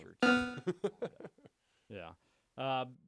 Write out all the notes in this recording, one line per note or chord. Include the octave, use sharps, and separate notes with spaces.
B3 F6